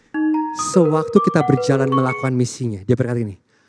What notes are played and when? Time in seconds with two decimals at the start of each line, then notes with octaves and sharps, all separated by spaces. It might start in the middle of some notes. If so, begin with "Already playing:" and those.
0.14 D#4
0.34 A#5
0.59 D#6
0.74 B4
0.85 A#4
1.16 D6
1.41 F#5
1.57 B4
1.71 G#4
1.92 C#6
2.09 C#7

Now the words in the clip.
sewaktu kita berjalan melakukan misinya, dia berkata ini,